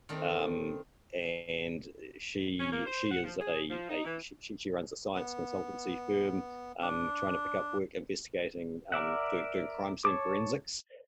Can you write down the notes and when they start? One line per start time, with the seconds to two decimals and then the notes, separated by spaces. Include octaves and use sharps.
0.09 D#3 A3 C4 D4
2.60 C#4
2.71 A#3
2.86 C5
3.11 F#5
3.24 F3
3.40 G#4
3.70 F3
3.89 D#4
4.05 E3
5.15 B3
6.82 D4
8.92 A#4 D5 E5 F#5
10.05 C#5 A5 D6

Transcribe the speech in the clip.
um, and she she is a, a she, she runs a science consultancy firm, um, trying to pick up work investigating um, doing doing crime scene forensics.